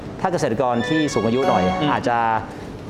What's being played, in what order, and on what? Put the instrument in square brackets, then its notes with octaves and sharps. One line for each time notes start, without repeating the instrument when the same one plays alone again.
[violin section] B4 A6
C#5 C#6
[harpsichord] F#3